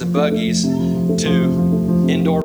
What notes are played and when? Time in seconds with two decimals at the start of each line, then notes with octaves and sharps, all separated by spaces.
0.01 F3
0.17 A3
0.32 A3
0.48 F3
0.64 C3
0.79 F3
0.94 F3
1.09 A3
1.26 F3
1.41 C3
1.57 F3
1.72 A3
1.88 F3
2.03 C3
2.18 F3